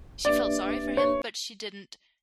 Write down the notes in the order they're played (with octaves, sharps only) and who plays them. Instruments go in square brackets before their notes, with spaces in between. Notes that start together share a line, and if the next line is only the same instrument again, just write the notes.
[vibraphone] A#3 D4 G4 B4 E5 [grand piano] D5
[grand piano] C#5